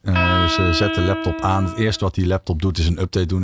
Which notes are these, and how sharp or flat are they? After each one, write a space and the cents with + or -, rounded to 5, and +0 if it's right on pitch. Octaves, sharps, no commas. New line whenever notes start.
E4 -30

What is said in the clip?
Eh, ze zet de laptop aan. Het eerste wat die laptop doet is een update doen.